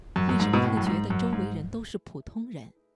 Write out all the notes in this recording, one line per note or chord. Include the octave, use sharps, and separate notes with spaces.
F#2
F#2
G#2
B2
A2
F#2
G#2
F#2
G#2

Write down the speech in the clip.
为什么会觉得周围人都是普通人，